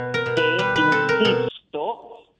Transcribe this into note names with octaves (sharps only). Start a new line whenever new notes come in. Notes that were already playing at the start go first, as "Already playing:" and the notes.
Already playing: B2
A#4
B2
B4
G3 B4
B4
C4 A4
A#4
B2 A4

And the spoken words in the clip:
que insisto